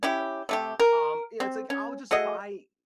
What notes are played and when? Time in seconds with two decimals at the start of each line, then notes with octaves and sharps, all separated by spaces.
0.03 C#4 E4 G4
0.49 C3 A3 G4
0.80 A#4
1.40 C4
1.70 C#4
2.11 A3 F#4 G#4 D#5